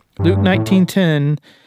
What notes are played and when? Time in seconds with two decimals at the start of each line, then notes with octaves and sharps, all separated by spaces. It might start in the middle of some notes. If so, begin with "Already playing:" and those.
0.19 G2
0.54 A2
0.67 A2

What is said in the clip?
Luke 19:10